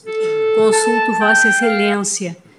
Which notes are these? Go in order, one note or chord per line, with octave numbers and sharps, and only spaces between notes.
A4
A5
G5
F5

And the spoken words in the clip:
consulto Vossa Excelência.